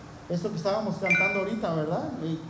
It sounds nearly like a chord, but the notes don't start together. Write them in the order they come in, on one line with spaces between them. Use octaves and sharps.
C7 D7 F#6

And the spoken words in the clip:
Esto que estábamos cantando ahorita, ¿verdad?